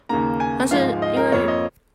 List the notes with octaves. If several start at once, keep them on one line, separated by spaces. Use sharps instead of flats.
D#2 C#3 A#3 A#5
G#5
G#1 G#2 F3 F5
D#5
A#4
F2 F3 A#3 C#5
D#5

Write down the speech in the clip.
但是因为